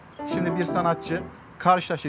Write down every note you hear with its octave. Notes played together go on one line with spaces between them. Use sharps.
D4
D2 C3 E3 B3 E4
E4
D4 F#4
D2 C3 E3 B3 E4 G4
E2 D3 F#3 B3